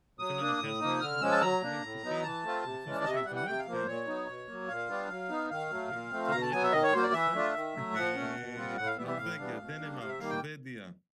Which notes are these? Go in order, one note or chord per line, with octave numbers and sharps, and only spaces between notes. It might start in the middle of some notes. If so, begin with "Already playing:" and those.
F#3 D#6
A#3 D4
A2
F3 A#3 D#4
D3 F6
F3 G#3 C#4 E6
A5
F#3 A#5
A#3 D4
A2
F#3 B3 D#4
E3 A5
A3 C4 F4
C3
E3 G#3 C#4
D5
C3 D#5
E5
E3 G3 F#5
F#5
C3 G5
F5
F3 A#3
C5
A#2 C#5
F#3 B3 D#4
B2
F#3 A#3
A#2 F5
G3 B3 D4 F4
F#3
B3 D#4
D#3 F5
F#3 A3
A#2
F3 A3 C4
B2 A#5
A5
F#3 B3 G#5
E5
D#3 D#5
C#5
F#3 A#3 C5
D5
E3 E5
A3 D4 F4
D#3
F#3 A3
F3 F#5
A3 C#4
B2
G3 C4 F4
A2 F#5
F5
E3 G3 B3 E5
E5
A2 F5
E3 G3 B3 D4
B2
G3 A#3 D4
C3 F5
E5
D#3 G3 A#3 F5
G5